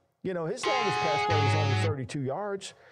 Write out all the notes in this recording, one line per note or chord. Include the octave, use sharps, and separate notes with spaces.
G#4 F#5 C6
G#2 F#3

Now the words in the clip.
You know, his longest pass play was only 32 yards,